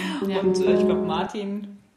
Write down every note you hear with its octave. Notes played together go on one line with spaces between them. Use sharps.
G3
F#3
F#3 G#3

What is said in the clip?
Ja. Und äh, ich glaube, Martin